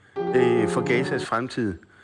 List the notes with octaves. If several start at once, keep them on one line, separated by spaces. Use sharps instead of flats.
F3 G4
G4
F3 G#4
F3
D2
F#3